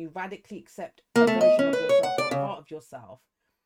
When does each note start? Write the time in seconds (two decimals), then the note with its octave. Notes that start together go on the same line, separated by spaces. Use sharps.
1.16 A#3
1.27 A3
1.41 D#5
1.59 C#4
1.73 B4
1.89 C#5
2.03 F#5
2.18 D5
2.31 C#3